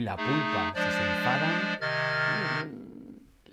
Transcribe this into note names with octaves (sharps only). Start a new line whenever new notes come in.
A3 D#4 G#4
F3 G#3 D4 C5 D5
C3 D#3 D#5 F6 G#6 A6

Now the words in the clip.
la pulpa, si se enfadan, mm,